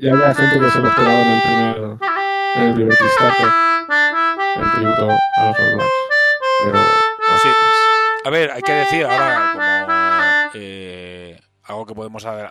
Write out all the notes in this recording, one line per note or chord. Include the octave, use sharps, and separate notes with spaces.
E4
D4
E4
E4
A4
G4
G4
E4
G4
D5
C5
A4
G4
E4
D4
E4
G4
E4
E5
G5
G5
D5
C5
D5
C5
A4
A4
G4
G4
E4
D4
E4
D4
E4
E4
D4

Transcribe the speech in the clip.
Ya, ya había gente que se lo esperaba en el primer en el primer Kickstarter el tributo a los All Blacks. Pero, bueno, Sí. pues, A ver, hay que decir ahora como eh, algo que podemos